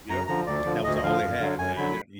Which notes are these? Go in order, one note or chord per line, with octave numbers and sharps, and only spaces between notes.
F#2 A#5
D3 F3 A#5
D2 D5
D3 F3
D2 D#5
D#5
D3 F3 F5
F#2
D3 F#3
F#2 G#5
D3 F#3 B5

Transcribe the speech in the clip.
Yep. Mm-hmm. That was all they had, and yeah.